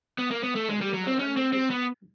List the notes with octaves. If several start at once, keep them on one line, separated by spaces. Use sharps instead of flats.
B3
A#3
B3
A3
G#3
G3
F#3
C4
C#4
C4
C4
B3